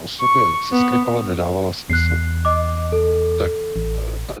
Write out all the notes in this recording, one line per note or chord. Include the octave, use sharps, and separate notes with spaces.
C#6
B3
E2 F#6 C7
D#5 D6
A4
A1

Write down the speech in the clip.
o sobě se Skripalem nedávala smysl, tak ta,